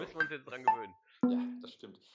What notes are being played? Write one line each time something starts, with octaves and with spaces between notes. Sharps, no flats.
G6
A5
B3